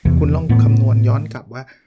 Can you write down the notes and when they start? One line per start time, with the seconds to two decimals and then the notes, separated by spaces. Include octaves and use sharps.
0.05 E2 C3 E3
0.49 A2 B3